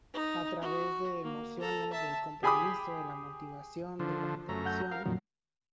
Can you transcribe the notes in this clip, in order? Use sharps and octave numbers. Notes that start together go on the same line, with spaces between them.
D#4
F#4
A#3
A4 A#5
E5 A5
G4 G#4 G#5 B5 D6 D#6
D3 F3
F#2 A3 A#5
F#5 G6
A#4 F5
F2 A#2 D#3 F#3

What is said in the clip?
a través de emociones, del compromiso, de la motivación, de la intención.